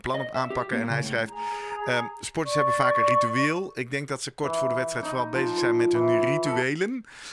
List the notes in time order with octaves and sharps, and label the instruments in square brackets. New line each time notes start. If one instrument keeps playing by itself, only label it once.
[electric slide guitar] D#5
E5
G4
A#3
C#3
A2
[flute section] G#4 A#5
D5 C#6
[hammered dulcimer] E3
D#4
F3
C5
E3
A4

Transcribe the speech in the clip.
plan op aanpakken? En hij schrijft: um, Sporters hebben vaak een ritueel. Ik denk dat ze kort voor de wedstrijd vooral bezig zijn met hun rituelen.